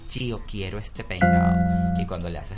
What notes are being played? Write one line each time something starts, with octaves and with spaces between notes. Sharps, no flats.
F2 F3 G3 F5 F#6 B6